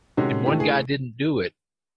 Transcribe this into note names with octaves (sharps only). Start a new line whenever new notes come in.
C3 D#3 G#3 C#4 F#4
A2 E3 A3 D4 G4
G#4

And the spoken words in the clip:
and one guy didn't do it,